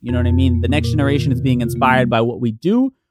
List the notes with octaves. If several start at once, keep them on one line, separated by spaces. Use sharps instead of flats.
F2
F2
F2
A#3
A#2
A#2
F4
D#3
C3
C3
F4
A#3
G3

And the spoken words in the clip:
You know what I mean? The next generation is being inspired by what we do